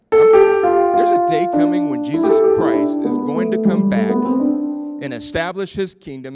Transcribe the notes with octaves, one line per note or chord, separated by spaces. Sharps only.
A4
G4
F4
F4
D4
E4
G4
A4
G4
E4
D4
B3
A3
G3
A3
B3
C4
D4